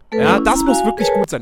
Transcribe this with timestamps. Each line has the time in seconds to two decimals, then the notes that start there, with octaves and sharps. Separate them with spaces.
0.12 A3 A4 B4
0.28 C#4 E4
0.53 C#4 E4 A#5
0.66 F#4 F5 G#5
0.97 G#4 A#4 B4 C#5 G#5 A5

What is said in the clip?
Ja, Ja. das muss wirklich gut sein.